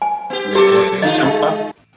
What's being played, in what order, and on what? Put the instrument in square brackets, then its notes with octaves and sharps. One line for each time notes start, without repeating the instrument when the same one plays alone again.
[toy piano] G#5
[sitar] B3 G4
[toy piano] G4 D6 [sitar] A4
[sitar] D3 F4 [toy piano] D#5
[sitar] G#3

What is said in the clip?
De Wargame. Champa.